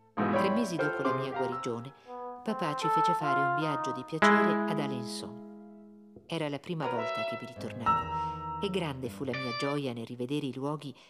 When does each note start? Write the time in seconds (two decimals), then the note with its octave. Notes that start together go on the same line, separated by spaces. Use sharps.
0.17 F2 G#2 B2 E3
0.33 C#5 D5 E5 G5 B5 C6
0.78 F4 A4 C5 F5 G5 F6
1.05 C3 C4 G#4 C5 C6 D6
1.32 G4 F5 A#5
1.52 E6
2.08 B3
2.47 C4
2.82 A4
3.23 F4
3.62 D#4
4.22 G#3 E4
6.82 F#3 A#4 B4
6.96 E5
7.56 G#2 C4
7.86 E2 D#3 A#5 E6
9.04 G2
9.35 D5